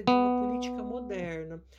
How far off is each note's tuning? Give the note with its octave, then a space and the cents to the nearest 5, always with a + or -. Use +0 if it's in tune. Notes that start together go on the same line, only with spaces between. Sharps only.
B3 +5